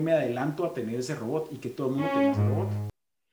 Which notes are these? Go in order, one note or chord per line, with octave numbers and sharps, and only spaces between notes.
C#4
G#2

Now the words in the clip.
me adelanto a tener ese robot y que todo el mundo tenga ese robot?